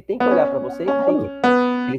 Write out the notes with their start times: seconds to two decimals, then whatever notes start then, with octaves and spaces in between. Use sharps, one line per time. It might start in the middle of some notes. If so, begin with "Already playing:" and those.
0.20 B3
0.31 C#4
0.88 C#4
1.44 B3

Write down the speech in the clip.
tem que olhar para você, ele tem que. Ele